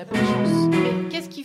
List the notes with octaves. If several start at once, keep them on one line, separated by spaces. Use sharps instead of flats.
A3
B2 G#3 B3
E3 E4
F#3 F#4